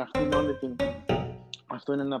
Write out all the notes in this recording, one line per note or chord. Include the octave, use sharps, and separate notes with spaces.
C4
C5
C#4
B1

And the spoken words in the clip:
αυτήν όλη την... Αυτό είναι ένα